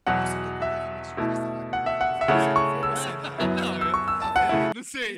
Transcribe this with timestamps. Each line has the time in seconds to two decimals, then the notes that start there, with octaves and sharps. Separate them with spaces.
0.07 E2 B2 F#3 F#5
0.62 E5
1.17 B2 A3 E4
1.73 F#5
1.86 E5
2.01 F#5
2.21 E5
2.28 C#3 A3 C#4 E4 F#5
2.56 C#6
2.83 E6
3.38 F#2 F#3 B3 E4
3.81 E6
3.94 C#6
4.08 E6
4.22 A5
4.36 F#5
4.49 C#3 A3 E4